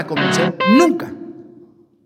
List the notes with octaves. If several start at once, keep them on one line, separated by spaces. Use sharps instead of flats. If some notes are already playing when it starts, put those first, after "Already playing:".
D2 F#3
C5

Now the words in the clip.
a convencer nunca.